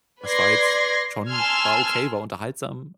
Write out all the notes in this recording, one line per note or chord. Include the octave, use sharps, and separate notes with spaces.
B4 D5 C6 G#6 A#6
G#5 A5 C6 E6 F6 G#6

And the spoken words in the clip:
das war jetzt schon war okay, war unterhaltsam.